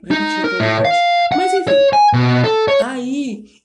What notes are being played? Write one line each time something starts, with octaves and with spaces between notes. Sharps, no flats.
D#4
A#4
A2
F5
F#5
C#5
G#5
B2
A4
C#5